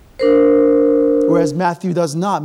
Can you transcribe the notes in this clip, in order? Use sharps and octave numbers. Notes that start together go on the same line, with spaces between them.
D4 A#4 C5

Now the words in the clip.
Whereas Matthew does not.